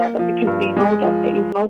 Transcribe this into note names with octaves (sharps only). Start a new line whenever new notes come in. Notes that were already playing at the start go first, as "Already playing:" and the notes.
Already playing: A#3
F3
G2
G#3
F3